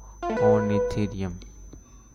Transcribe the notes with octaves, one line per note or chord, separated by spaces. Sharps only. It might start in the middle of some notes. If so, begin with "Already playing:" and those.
F4
A3
B4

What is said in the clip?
ऑन इथेरियम